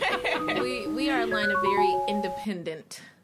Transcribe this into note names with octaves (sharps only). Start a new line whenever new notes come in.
B4
B4
D#4 D#6
F#4
C#5
D#4
D#4
F#4
C#5 G#6
C#5 F#6
C#6
F#4 B5
F#4 G#5
C#5
C#5
C#5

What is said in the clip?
it. we we are a line of very independent